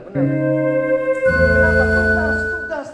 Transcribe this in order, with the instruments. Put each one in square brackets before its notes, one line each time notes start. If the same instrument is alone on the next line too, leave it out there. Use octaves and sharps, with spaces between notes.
[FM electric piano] C#3 [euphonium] D#4 [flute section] C5
[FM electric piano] A#1 E2 [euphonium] A3 [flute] F#6